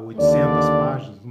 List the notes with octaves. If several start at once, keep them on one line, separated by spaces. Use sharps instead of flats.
D#2 D3 D5